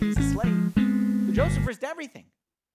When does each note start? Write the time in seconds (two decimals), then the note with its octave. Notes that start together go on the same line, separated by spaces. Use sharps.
0.02 G#3
0.16 G#1 D3 C#4
0.44 F3 G#3
0.77 G#3 B3 C4
1.37 G1 A#2